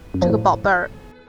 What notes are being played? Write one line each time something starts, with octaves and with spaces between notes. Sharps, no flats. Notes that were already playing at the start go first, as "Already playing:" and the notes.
F#2
F3
A2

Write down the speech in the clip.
这个宝贝儿。